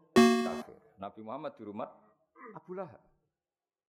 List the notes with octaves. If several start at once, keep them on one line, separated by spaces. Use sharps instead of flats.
A#3 F#4